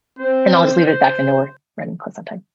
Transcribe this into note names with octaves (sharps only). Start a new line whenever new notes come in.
C4 C5
C5